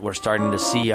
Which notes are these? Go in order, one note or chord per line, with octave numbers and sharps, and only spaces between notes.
G4
C#4 D4 E4
F3 D#4 C#5 D6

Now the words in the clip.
we're starting to see.